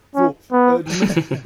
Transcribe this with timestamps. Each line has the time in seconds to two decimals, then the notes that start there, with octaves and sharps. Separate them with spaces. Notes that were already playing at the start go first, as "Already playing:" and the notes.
0.15 C#4
0.52 B3